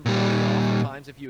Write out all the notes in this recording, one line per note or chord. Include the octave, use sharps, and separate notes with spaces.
A#2 G3